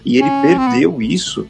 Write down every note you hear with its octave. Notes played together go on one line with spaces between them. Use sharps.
C#4
C4
B3